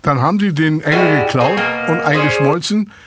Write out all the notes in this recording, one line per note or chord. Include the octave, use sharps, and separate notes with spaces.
G3 G#3 E4 F#4
C4 G#4 C#5
B2 A#3
C#4 G#4 C5 D5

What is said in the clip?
dann haben sie den Engel geklaut und eingeschmolzen.